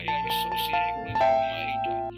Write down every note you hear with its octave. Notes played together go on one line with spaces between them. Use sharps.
A5
A5
A5
F5 A5
A5
E5 G5